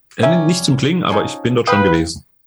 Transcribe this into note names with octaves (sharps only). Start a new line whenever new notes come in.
F#3 G3 C#4 E5
F3 C#4 D#4
C4 B4 F5 G5 D#6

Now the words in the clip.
Äh, nicht zum Klingen, aber ich bin dort schon gewesen.